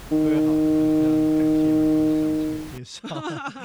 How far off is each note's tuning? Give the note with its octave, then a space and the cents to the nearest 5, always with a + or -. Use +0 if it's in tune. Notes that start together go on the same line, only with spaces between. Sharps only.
D#3 -5